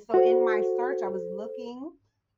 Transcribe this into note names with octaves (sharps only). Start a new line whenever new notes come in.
F#4 A4 C5